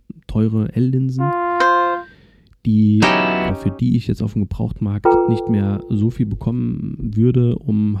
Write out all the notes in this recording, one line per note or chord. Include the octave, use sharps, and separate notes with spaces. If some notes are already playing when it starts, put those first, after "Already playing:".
F4
C5
F#3 B3 C#4 D#4 E4 G4
F4 A4 B4 G5 A#5 D6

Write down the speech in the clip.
teure L-Linsen, die oder für die ich jetzt auf dem Gebrauchtmarkt nicht mehr so viel bekommen würde, um